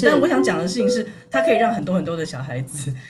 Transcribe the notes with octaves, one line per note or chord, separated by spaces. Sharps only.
F4
F#4
B4
E5
E5
F5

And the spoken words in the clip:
但我想讲的事情是，它可以让很多很多的小孩子，